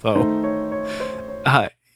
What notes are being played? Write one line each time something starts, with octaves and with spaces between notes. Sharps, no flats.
D#3 A3 D#4 C5
C#5
C#5
C5
C#5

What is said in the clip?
though. Uh,